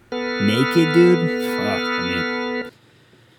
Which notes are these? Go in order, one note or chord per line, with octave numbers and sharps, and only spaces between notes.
B3 A4 B4 F6